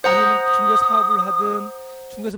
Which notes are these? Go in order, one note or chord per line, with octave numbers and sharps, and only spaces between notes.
C5 F#5 A#5 D#6